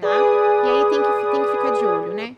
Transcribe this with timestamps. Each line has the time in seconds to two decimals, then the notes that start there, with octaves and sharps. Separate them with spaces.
0.02 G#4 B4 D5 G#5 D#6